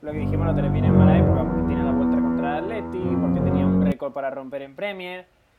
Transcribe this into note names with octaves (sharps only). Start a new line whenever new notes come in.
G1 G2
F#1 F#2
E2
F2
F#1 F#2